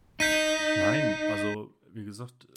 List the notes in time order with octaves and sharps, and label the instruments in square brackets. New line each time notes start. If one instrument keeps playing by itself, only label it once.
[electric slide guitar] D#4 [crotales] G6 B6 D#7